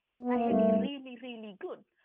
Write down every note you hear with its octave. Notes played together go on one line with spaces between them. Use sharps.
B3
A#3
G3 A3 B3 D#4 G4 A#4